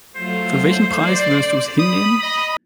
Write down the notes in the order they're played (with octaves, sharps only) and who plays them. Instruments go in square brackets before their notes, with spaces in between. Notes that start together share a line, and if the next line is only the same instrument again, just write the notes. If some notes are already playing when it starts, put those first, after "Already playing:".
[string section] F#3 A3 F4 [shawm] C5
[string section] D5
[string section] B5 [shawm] D#6
[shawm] D#5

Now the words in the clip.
Für welchen Preis würdest du es hinnehmen,